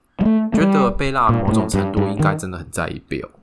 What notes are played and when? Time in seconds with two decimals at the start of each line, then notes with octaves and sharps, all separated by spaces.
0.21 G3
0.25 A3
0.54 A3
0.61 G3
1.29 A#2
1.48 A#2
1.51 A2
1.74 G2
1.97 G2
2.20 D#3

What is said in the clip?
觉得贝拉某种程度应该真的很在意 Bill。